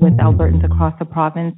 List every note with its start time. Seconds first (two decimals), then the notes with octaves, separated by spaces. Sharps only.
0.02 F3
0.11 A#2
0.21 A2
0.31 F2
0.41 E2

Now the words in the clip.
with Albertans across the province,